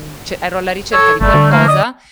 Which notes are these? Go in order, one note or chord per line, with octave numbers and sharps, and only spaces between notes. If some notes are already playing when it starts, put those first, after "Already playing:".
A4 C#5
G1 G3 A3
D3
F3 A3 A#3
D5 D#5 D#6